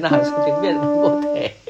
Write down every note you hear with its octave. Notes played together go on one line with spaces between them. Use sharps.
D4